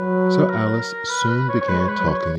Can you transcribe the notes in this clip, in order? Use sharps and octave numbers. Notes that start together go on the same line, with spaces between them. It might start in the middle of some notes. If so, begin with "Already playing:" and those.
Already playing: F#3 B4
A#4
B4
B4
C#5
C#5
G#3 B4
C#5
B4
F#3
C#5